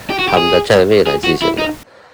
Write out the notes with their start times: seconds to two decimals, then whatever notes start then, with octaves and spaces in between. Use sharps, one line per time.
0.10 G4
0.19 F#4
0.28 G4
0.37 G#4
1.06 G#4
1.24 F#4
1.42 E4
1.58 D#4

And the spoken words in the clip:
他们的站位来进行的。